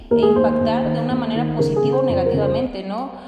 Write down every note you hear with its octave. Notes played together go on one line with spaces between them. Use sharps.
D#2 A#4
G#4
D#2 C5
C5
D#2
D#3
D#2
D#3
C#3 A#4
G#4
C#3
C5
F2 C5
A#4
C#3
C5